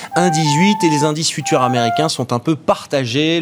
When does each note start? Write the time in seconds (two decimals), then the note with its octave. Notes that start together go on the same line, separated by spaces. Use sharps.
0.13 G5
0.45 A5
0.78 A5
1.43 G5
1.75 F5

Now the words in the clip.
1,18 et les indices futurs américains sont un peu partagés.